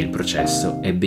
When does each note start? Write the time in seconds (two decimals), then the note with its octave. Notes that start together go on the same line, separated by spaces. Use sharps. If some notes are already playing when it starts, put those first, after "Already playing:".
Already playing: F2 F3 C4 D#4
0.38 C3 D#3 A#3 D#4 F5